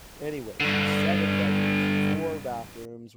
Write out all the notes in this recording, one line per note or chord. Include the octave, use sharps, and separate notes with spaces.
G2 D3